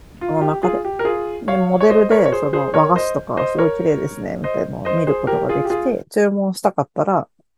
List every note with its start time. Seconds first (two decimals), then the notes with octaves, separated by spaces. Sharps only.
0.21 F4
0.36 F4
0.41 G4
0.63 F4 G#4
0.85 G4
0.99 A#4
1.05 F4 G#4
1.48 C#5 F5
1.80 C#5
1.89 C5 D#5
2.11 A#4 C#5
2.26 C#5
2.32 G#4 C5
2.53 G#4 C5
2.74 A#4 C#5
2.96 C5 D#5
3.37 C5 D#5
3.58 A#4 C#5
4.44 C5 D#5
4.85 C5 D#5
5.07 G#4 C5
5.27 G4 A#4
5.49 F4 G#4
5.65 G4
5.70 F4 G#4